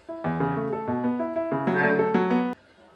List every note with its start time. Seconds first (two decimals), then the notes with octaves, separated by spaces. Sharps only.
0.08 E4
0.24 E2
0.40 C#3
0.56 A3
0.73 A4
0.87 B2
1.04 B3
1.19 E4
1.36 E4
1.52 C#3
1.67 F#3
1.83 A3
1.99 A4
2.14 F#3
2.30 B3